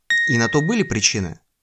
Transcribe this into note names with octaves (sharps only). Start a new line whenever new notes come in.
A#6